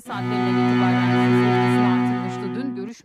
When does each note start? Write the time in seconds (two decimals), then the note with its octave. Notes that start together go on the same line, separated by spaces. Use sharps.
0.10 B2 F#3 B3